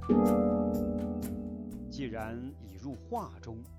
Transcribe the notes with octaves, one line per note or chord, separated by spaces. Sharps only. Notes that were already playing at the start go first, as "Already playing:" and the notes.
G3 A#3 B3 D4 G#4 A4